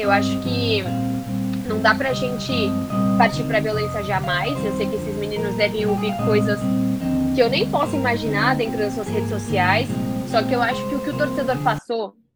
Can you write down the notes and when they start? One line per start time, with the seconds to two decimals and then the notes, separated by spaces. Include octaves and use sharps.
0.03 G#2 G3 C4 D#5
0.43 G#2 F3 G#3 C4
0.85 A#2 G3 C4 F5
1.26 A#2 G3 C4
1.67 G2 F3 G#3 C4
2.08 D2 C3 G3 D#5
2.49 G2 F3 G#3 C4 D#5
2.90 C2 A#2 G3 C4 D#5
3.31 D2 C3 D#3
3.72 F2 C3 D#5
4.14 D2 C3 D5
4.24 F5
4.34 F5
4.45 D#5
4.55 F2 D#3 G3 C4 C5
4.95 F2 D3 F3
5.36 A#2 F3 A#3 A#4
5.78 C2 A#2 G3
5.88 G4
5.98 G#4
6.09 F5
6.18 C2 A#2 G#3 C4 D#5
6.60 A#2 G3 C4
7.01 D#2 D3 F3 C4 D#5
7.42 D2 C3 G3 A#3
7.83 G#2 G3 A#3 C5
7.93 A#4
8.04 D#4
8.14 D#4
8.24 D2 D3 G#3 C4
8.65 A#2 F3 C4 G4
9.06 G#2 F3 A#3 G#4
9.14 A#4
9.21 G#4
9.48 G#2 D#3 A#3
9.88 C2 A#2 F3 G#3 C4
10.30 A#2 G#3 C4
10.70 A#2 G#3 C5
10.75 C2
11.12 C2 C3 F3 A#3 C5
11.53 D3 F3 G#4